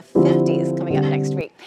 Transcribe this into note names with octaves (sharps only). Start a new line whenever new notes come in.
D3 F3 C4 E4 G4
D3 G3 C4